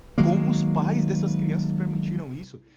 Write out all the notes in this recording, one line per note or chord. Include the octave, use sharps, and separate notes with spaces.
D#3 F#3 G#3 A#3